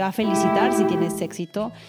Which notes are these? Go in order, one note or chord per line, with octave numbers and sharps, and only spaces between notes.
G#3 A3 E4 G4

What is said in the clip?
va a felicitar si tienes éxito,